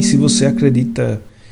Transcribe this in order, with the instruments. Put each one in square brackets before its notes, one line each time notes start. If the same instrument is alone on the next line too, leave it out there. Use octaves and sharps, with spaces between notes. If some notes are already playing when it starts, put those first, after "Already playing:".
Already playing: [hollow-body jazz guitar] G3 A#3